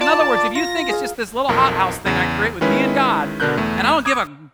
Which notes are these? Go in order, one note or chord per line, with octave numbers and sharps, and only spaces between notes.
F4 D5 A5
A#4
F4 A#6
G#4 F5
B1 F2 A#4
E2 C#3
D#3 G#3 C#4 E4 B4
B2 D3 D4 A#4 F#6 G6
E2 A3
D6 D#6 G#6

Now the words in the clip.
In other words, if you think it's just this little hothouse thing I create with me and God, and I don't give a